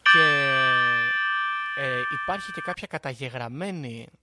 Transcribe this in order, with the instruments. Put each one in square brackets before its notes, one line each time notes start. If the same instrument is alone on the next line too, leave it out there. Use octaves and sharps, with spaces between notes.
[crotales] D6 G6 A6 D7 F#7 G7